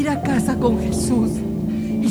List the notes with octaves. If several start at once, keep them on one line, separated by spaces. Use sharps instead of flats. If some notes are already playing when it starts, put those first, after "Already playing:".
Already playing: F2
F5
G1 F2 C#3 F3 A3 F#5
D2 C#3 F#3
F1 F2 C3 F3 A3
C2 C3 E3 A3
A1 A2 F3 A3
A2 E3 G#3